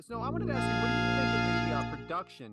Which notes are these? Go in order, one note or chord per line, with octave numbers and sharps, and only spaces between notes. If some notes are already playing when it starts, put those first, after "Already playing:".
A#1
G#4 F5 A5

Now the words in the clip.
so I wanted to ask you, what do you think of the uh, production